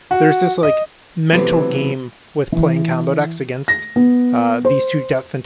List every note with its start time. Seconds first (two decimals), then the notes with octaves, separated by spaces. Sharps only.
0.11 F#4
0.63 D#5
1.32 C3 E3 F#3 A3 B3 C4
2.52 E3
3.68 A#6
3.96 B3
4.65 C5